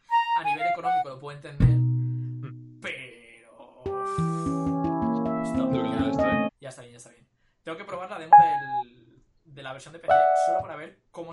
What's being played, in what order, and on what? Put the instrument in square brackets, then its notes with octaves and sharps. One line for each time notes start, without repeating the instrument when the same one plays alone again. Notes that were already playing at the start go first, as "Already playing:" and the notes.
[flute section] A#5
G#5
F5
F#5
[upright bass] B2 D#4
[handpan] G4
E3
C#4
C#4
E4
A#3
E5
C4
A4
C#4
D#5
A3
[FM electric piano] G#5
[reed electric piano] D5 E5 F#5